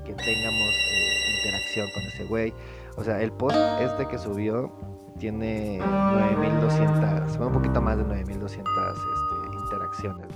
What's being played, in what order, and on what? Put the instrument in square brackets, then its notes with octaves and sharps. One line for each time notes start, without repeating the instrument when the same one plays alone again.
[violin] B6 F7
[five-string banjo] A#3 D#4
[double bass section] G3
D#3
C2
[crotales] D#6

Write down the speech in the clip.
que, tengamos eh, interacción con ese güey. O sea, el post este que subió tiene 9200, un poquito más de 9200 este, interacciones,